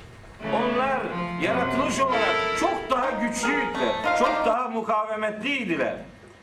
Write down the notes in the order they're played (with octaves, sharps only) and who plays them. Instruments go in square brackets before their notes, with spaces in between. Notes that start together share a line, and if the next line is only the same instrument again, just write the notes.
[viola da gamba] C#3 E3 A3
F3
F#2 C3
E4 A4 A#4
[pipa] F3 D#4
G#4 A#4
A3
D#4 F4 F5
D4 D#4 F4 G4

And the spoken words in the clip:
Onlar yaratılış olarak çok daha güçlüydüler. Çok daha mukavemetliydiler.